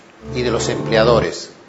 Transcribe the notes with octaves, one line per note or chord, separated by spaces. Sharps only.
D2 C3 A3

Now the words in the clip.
y de los empleadores,